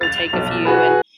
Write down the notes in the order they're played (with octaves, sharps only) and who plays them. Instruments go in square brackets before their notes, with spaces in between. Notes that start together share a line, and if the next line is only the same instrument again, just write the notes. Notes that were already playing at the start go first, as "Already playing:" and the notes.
[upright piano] A6 F7
F7
B1
F#4 G#4 B4